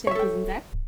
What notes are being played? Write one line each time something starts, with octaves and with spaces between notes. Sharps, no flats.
A4 C#5 E5 G5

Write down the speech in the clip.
te apresentar?